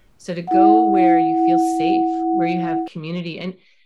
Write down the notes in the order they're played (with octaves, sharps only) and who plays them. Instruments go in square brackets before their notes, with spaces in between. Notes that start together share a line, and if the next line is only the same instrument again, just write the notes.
[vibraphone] E4 F#5